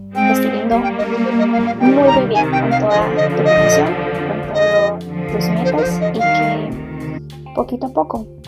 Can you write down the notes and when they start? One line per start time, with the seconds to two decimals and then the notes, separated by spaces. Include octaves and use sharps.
0.14 G#3 C4 G5
0.69 G3 A#3 F5
0.83 G5
0.98 D#5
1.11 A#4
1.25 C5
1.39 D#5
1.53 F5
1.66 F5
1.80 D#3 G3 G5
2.07 A#5
2.34 C3 D#3 G#5
2.52 G5
2.71 F5
2.90 D3 F3 D#5
3.17 D#5
3.45 D#5
4.54 D#5
5.09 D3 F3
5.65 C5
5.77 A#4
5.83 C5
6.01 D#5
6.19 D#3 G3 F5
6.74 C3 D#3